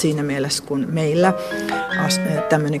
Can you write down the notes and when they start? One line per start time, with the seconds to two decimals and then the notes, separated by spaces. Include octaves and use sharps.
1.22 C5 D#5
1.51 G#3 E4 G#6
1.71 B4 G5 F6
1.89 F#3 G6 G#6 A#6
2.08 D7
2.36 A4 D#5 E5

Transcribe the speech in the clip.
siinä mielessä, kun meillä tämmöinen